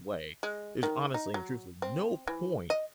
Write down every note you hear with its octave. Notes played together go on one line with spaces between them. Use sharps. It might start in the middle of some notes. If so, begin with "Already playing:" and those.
G#3
D#3
D#4
F#3
C4
E3
D#5